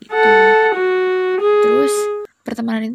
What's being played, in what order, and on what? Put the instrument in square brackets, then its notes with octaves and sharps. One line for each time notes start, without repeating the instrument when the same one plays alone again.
[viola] A4 F#5
F#4
G#4